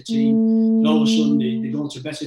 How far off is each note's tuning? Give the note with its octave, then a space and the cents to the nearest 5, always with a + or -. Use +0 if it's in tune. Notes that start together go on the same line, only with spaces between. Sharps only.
A3 +25